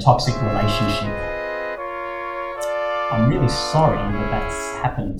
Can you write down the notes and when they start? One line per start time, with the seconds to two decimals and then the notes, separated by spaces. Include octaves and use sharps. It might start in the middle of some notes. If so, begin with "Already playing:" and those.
0.23 C4 F4 G#4 C#5 E5
1.00 C4 F4 G#4 B4 D#5
1.77 F4 A#4 C#5
2.54 F4 A4 D5 F5
3.30 B3 D4 F4 A4 D5
4.08 C#4 E4 G#4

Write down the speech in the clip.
toxic relationship, I'm really sorry that that's happened